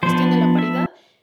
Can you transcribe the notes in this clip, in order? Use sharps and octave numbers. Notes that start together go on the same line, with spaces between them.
F3 B3 D4 C5
E5